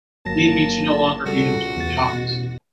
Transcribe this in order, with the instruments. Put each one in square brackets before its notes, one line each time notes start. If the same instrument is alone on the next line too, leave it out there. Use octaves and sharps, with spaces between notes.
[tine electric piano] G1 F#3 A#6 [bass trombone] A#3 [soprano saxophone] A5
[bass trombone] C#2 [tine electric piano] G3 A4 [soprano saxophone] F#4
[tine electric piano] E2 A6
[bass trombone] A1 [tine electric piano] B2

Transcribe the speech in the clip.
lead me to no longer be able to hold the office.